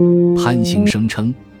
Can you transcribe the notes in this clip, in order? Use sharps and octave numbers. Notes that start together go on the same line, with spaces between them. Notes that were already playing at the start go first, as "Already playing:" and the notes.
Already playing: F3
G#3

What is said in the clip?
潘兴声称，